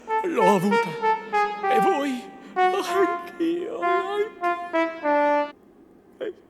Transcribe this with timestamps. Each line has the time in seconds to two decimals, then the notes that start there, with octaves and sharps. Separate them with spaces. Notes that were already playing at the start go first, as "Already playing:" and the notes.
0.09 A4
0.40 A4
0.71 A#4
1.02 A4
1.33 G#4
1.64 G4
2.57 F#4
2.88 F4
3.82 F4
4.43 F4
4.74 E4
5.04 D4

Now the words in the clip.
L'ho avuta. E voi? Anch'io, anch'io. E,